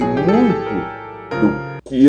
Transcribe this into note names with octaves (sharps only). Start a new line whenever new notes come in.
A2 F#3 G#4
G4
A4
G#4
A4
A#4
C#3 F3 A#4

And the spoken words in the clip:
e muito do que